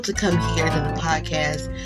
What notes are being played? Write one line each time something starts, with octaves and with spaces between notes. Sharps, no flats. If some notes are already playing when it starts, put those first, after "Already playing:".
F#5
A2 A3 B4 C#5 A#5 B5
F#4 C5 F#5
F3 G3 D#4 F#4 G#4
B2 D3 B3 C4
G2 A5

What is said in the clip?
to come here to the podcast.